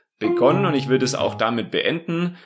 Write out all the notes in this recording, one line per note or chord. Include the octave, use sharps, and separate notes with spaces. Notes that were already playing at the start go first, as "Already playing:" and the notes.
F4
C#3
G#2